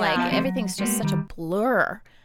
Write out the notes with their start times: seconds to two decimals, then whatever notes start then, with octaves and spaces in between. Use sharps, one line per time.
0.16 B3 F4 C5 E5 A5
0.31 D3 F3 G3 G#3 C4 C5
0.45 F#3
0.78 G3 G#3 A#3 B3
1.02 D#3 G3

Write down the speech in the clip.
Like everything's just such a blur.